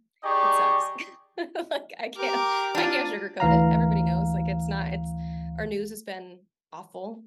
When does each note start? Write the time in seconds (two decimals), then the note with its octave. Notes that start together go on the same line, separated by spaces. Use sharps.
0.23 D#4 G4 G#4 D5 C#6
2.17 G4 A#4 D6
2.75 D4 F4
3.40 D2 E3 F5 A#5